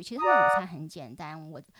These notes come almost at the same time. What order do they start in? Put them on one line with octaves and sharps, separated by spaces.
D#6 A#5 D5 F#5